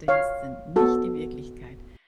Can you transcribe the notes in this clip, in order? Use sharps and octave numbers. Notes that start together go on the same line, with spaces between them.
C#5 F5
B3 F#4 A4